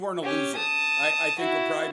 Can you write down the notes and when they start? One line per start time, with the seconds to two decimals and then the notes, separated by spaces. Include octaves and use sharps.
0.23 C#4 G4
0.55 A5 D#6
1.39 E4 F#4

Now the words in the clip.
weren't a loser. I, I think would probably